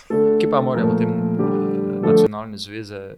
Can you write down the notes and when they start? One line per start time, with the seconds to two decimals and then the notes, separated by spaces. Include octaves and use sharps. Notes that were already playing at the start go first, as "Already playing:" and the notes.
0.10 D3 A3 A4
0.74 A#2 F3 A3 A#4
1.39 D3 G3 G4
2.03 D3 F3 A3 A4